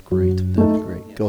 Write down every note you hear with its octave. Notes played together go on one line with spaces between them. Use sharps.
F#2 F#3
A3 D#4 A4